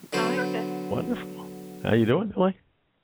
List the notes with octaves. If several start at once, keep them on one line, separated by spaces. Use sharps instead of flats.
D3 F#3 B3 C5